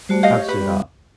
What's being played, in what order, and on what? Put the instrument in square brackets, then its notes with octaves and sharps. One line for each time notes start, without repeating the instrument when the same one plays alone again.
[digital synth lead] G3 [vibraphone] A3 F#4 C5
[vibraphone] G4 [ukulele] D#5 F5
[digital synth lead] C#5
[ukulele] B4
[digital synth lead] G3